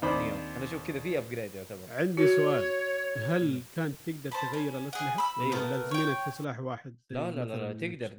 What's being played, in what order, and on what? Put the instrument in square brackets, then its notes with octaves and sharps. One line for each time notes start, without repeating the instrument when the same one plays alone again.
[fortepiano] D#2 C4 D4 C5 B5 D6
[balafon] F#4 [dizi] C#5
[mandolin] C5 A5 B5
C#4
G#4 F#5
B5 E6
A3 B3 A#4
C#5 G5